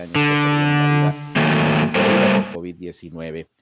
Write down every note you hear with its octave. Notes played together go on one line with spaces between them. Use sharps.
D3
D#3 F#3 A3 A#3
G3 A3 A#3 A4 C5